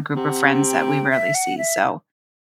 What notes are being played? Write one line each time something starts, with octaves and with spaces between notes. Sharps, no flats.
C3 F#5
G5
E5
F#5
E5